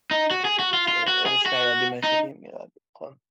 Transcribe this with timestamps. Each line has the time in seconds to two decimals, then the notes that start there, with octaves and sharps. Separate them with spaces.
0.11 D#4
0.31 F#4
0.45 G#4
0.59 F#4
0.73 F4
0.88 F4
1.08 F#4
1.26 G#4
1.46 F#4
2.04 D#4